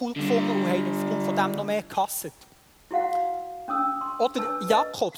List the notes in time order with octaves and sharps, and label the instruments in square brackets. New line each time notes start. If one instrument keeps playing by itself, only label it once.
[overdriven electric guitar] D3 G3
[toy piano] E4 F#4 F5 F#5
C#4 D4 D#6 E6
C6
D4 B4 A5 E6
B4 D#5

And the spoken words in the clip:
cool gefunden und haben aufgrund von dem noch mehr gehasst. Oder Jakob,